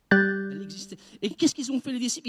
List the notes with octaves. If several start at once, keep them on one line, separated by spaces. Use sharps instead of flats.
G3 G4 F#6 G6 A6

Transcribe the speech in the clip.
Elle existait. Et qu'est-ce qu'ils ont fait les disciples?